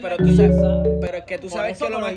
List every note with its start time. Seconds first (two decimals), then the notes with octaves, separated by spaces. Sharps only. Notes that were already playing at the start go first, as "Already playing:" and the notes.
0.19 D2 D3 F3 F#4
0.29 F#4
0.38 G#4
0.49 C#5
0.58 D5
0.85 A4